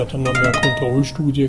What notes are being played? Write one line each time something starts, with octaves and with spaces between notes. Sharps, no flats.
D#5
F5
E5
D#5
A#5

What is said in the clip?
hat dann noch mehr Kontrollstudie